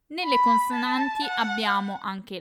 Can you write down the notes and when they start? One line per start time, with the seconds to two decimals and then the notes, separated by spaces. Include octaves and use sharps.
0.24 B5
0.74 A5
1.24 F#5